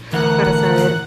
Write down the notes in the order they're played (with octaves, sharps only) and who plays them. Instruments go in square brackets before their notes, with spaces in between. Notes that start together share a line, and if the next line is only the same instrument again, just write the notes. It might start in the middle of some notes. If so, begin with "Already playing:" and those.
[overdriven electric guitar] D2 [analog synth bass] E3 [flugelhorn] A#4 [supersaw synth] F#5 F#6